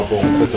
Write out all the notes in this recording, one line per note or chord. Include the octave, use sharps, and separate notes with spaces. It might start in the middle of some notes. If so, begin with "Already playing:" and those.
D3